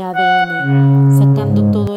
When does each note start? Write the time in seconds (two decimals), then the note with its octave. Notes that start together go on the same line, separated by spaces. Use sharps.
0.15 F#5
0.61 C#3
1.37 G#2